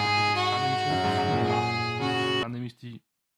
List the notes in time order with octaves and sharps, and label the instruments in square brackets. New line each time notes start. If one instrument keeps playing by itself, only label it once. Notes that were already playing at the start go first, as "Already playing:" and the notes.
Already playing: [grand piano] G#2 [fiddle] G#4
[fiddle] F#4
[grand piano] F#2
G#2
G#2
A#2
[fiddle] G#4
[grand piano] C#3 [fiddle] F#4